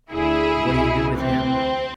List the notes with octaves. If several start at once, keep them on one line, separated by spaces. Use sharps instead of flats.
D2 D3 E4 G#4
C2 B2
D2 C3 E3 C4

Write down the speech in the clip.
What do you do with him